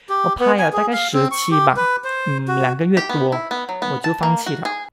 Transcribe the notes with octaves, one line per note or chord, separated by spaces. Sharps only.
G4
B3
G#5
G#4
F5
C4
C#6
G4
B4
C5
F#4
G4
B3
E4
B3
F#3
B3
A5
A#3
F#4
G#4